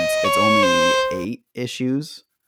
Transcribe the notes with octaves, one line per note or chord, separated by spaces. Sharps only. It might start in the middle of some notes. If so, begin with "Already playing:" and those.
Already playing: D#5
C#5
C5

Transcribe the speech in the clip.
It's it's only eight issues,